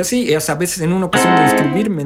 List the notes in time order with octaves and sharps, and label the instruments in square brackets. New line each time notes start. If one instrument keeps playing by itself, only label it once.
[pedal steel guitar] G#3 D#4 A4 [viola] C4 E4 [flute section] C5 F#5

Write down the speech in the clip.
así, a veces en una ocasión de inscribirme.